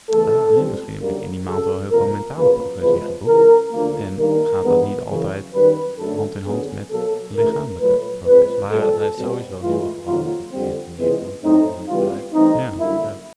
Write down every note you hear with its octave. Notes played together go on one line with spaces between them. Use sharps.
E2 C#3 E3 A3 A4
C#2 B2 G3 C4
F#2 D3 G3 A#3
F#2 C#3 F#3 A4
F2 C3 F3 A#3 A#4
F#2 C#3 F3 A#3 B4
E2 C3 F3 G#3 B4
C#2 C#3 E3 A#4
D2 D3 F3 A#3
G2 D#3 G3 A#3 A#4
G2 E3 G#3 B3
F#2 C#3 E3
F#2 D#3 G3 B4
F#2 D3 F#3 A3 A4
F#2 D3 F#3 B3 G#4
B2 F#3 A#3 A4
D2 C#3 E3 A3 A#4
A#2 F#3 A3 B4
A#2 F3 G#3 C4 B4
A#2 G3 C4 A4
B2 G3 C4
A2 E3 G#3 F4
F2 C3 D#3 F#3 A#3 F4
F2 D3 G3 C4
C#2 C3 E3 G#3 B3
A2 F#3 A3 C4 D#4
C#2 C#3 E3 G3 B3 F4
G2 E3 A3 C4 D#4
F#2 D3 G3 A#3 E4